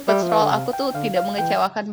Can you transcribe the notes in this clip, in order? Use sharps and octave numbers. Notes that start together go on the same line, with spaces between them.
G3 E5
F3
E3 F5
D3
C3 F5
G5
D3 F5
F5
E3 G5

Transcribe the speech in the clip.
first roll aku tuh tidak mengecewakan